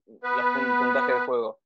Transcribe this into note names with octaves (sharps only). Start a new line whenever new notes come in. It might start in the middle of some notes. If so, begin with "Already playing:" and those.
B3 B4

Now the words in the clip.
los pun- puntajes del juego.